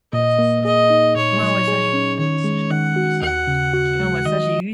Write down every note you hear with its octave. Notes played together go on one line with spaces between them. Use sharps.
A#2 D#5
A#3
G#4 D#5
D#4
A#2 C#5
F#3
G#4
C#4
D#3 C#5
G#3
D#3 F#5
F#4
D#2 F#5
C#3
F#4
G#3
D#3 D#5